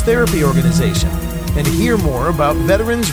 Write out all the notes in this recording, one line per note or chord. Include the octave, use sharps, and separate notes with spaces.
E3 F3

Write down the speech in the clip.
Therapy Organization and hear more about veterans